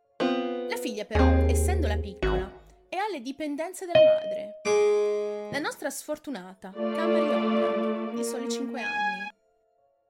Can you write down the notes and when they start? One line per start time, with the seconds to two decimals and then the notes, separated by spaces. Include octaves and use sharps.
0.20 B3 C4 F4
1.15 D#2 C4 G#4
2.23 G#1 F#4
3.95 D#5
4.65 G#3 D6
6.77 A3 F4 D5
8.12 A#3
8.78 G#5